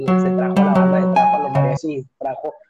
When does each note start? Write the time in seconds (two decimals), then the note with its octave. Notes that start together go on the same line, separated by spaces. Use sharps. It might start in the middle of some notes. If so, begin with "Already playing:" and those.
0.08 F#3
0.56 G3
0.75 F#3
1.16 G#5
1.55 C#3